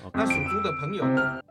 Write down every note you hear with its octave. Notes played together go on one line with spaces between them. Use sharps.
F2
D7
E6
C3
F6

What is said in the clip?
那属猪的朋友的。